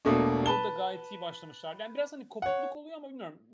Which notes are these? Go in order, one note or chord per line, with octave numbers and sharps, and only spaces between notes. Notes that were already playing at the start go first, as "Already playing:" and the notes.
E1 B2 A3 A#3 D4
B4 A5 G7
C#5 F#5